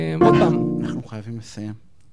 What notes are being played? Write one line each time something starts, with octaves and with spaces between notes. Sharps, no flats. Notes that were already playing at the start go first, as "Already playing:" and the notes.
D3 F3 A#3 D#4 F4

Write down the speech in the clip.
עוד אנחנו- פעם, אנחנו חייבים לסיים.